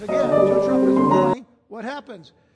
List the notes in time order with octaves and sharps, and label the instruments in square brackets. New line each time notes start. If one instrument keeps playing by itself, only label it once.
[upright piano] F#3 D#5
D3 D#5
D5
G3
G3 D5
C4
G3
D3 C6
F#3 A#5